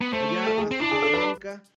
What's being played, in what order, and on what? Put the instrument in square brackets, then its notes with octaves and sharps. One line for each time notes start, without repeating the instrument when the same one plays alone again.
[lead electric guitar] B3
[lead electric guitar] A3 [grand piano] C5
[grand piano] A4
G#4
[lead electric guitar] C4
[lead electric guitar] D4 [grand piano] E4
[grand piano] G#4
A4
B4